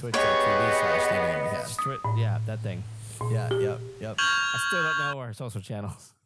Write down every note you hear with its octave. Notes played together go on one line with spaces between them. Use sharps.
B3 G4 G#4 C#5 D#5
D#6
A2
A#2
G4
C#6 F6 G6 G#6 F7 F#7